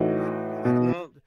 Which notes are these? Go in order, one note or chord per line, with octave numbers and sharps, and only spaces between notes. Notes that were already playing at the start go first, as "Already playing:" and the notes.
Already playing: A2 E3 D#4 F#4
B2